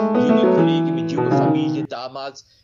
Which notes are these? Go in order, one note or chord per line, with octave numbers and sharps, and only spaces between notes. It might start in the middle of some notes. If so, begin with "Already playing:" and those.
Already playing: G#3 A3
B3
A3
F#3
E3
B2
C#3
D#3